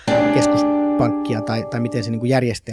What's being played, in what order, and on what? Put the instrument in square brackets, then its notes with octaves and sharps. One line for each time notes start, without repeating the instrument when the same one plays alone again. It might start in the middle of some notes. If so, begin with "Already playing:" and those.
[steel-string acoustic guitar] D4 G4 G#4 D5 G5